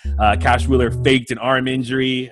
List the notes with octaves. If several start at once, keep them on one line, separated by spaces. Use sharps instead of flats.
C#2
E2
D#2
B2